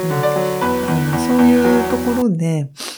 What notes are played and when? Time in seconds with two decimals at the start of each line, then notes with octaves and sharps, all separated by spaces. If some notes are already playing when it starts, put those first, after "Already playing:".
Already playing: F#3
0.10 D3
0.23 D5
0.36 F#3
0.61 E2 B4
0.88 E2
1.13 E2
1.39 E2
1.65 F#3
1.90 E2